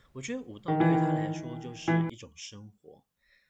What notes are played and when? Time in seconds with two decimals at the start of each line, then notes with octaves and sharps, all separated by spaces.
0.68 D#3
0.80 E3
0.94 D#3
1.88 E3